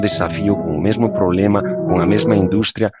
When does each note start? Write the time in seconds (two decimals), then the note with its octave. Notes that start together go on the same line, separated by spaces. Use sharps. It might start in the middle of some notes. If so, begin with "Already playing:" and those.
Already playing: E5
0.11 E2
0.30 E2
0.49 G#3
0.67 B2
0.86 G#3
1.05 F#3 D#5
1.24 B2
1.42 F#3
1.61 F#3
1.79 E3
1.89 F#4
1.99 E3 G#4
2.08 A#4
2.17 E3 B4
2.36 F#2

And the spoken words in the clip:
desafio, com o mesmo problema, com a mesma indústria,